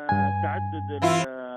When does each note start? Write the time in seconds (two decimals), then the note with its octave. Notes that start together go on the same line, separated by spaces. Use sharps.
0.09 G2 G#5
1.02 E3 E4 F4